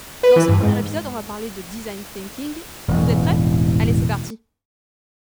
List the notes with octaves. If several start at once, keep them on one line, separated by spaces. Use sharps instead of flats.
B4
E3
G2
G#2
E1 A1